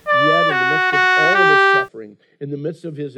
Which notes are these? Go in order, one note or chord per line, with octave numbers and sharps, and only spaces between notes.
D5
F#4
F#4
G4